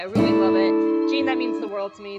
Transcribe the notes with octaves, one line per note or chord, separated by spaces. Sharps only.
A3 D4 E4